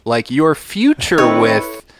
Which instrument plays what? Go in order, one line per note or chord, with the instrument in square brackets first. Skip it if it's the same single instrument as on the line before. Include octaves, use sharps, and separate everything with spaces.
[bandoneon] D#3 C4 [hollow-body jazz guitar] D#4 [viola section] E4 A4 B4 [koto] C#5